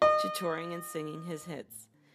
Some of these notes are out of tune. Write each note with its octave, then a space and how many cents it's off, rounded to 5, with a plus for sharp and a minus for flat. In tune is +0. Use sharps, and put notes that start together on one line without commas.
D#5 -30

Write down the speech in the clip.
to touring and singing his hits.